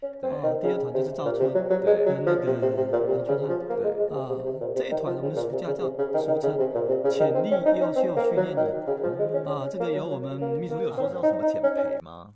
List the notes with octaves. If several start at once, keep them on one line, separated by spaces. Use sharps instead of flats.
C#4
C4
D#3
C#3
C3
A#2
C3
F#3
F#3
G#3
F#3
F3
C3
C3
C3
A#2
C3
C#3
F3
A#3
G#3
G#3
C3
C3
C3
A#2
C3
D#3
F3
C#3
A#2
C3
C#3
C3
C#3
D#3
D#3
C#3
C3
A#2
C3
C#3
D#3
C4
C#4
D#4
C#4
C4
A#3
F#3
D#3
C#3
F3
G#3
C#4
C#4
C#4
A#3
F#3
F#3
A#3
A#3
C4
C#4
D#4
D#4
C#4
C#4